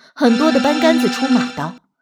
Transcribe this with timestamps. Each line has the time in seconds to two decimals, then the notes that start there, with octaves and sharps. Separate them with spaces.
0.22 B3 G5 E6 F6 A6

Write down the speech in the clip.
很多的班杆子出马的，